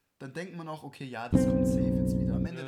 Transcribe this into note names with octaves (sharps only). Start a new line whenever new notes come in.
F#1 B1 C4